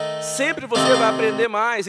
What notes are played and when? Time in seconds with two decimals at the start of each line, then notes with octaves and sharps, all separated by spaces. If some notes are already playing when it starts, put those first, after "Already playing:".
Already playing: D#3 A3 D#4
0.75 C3 D#3 A3 C4 F5
0.85 D#5
0.95 F5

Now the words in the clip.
Sempre você vai aprender mais.